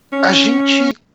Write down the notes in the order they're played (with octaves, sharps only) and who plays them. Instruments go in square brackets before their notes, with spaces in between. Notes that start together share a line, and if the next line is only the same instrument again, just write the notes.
[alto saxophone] C#4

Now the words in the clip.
a gente